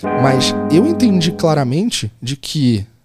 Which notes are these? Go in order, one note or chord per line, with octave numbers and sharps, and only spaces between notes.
G2 G#3 B3 G5